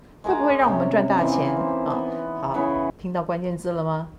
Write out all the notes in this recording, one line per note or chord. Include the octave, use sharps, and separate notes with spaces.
G#3 A#3 A#5 D6
C3 C#4 G5
E3 A#3 C4 D#4
C5
B3
C#3 B3 E4 B5